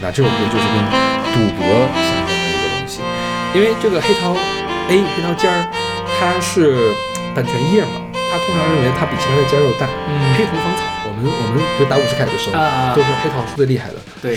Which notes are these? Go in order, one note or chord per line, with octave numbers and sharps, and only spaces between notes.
A2 E3 G3 A#3
A#3
C4
E4
F2 C3 G3 D4
E4
G4
A#2 F3 C5
A#4
E2 D3 G3 G4
F4
G4
A4
G2 F3 A#4
C5
C5
A#2 F3
A#4
C5
F2 D3 F3
C5
F2 D3 G3
A#4
A4
A#2 F3 A#4
C5
D5
A#4
E2 E3 G3 A4
A4